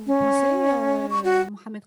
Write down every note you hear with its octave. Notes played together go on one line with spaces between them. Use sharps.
C#4
C#6
F#4